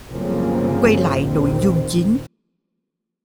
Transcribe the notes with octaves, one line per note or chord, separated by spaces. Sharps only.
G1 C#3 F3 F#3 A#3 C4
A#1 D#2 A#2 D#3 C4